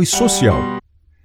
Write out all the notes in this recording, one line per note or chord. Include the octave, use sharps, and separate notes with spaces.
G3 F#5
G3
B2 C6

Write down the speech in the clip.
e social.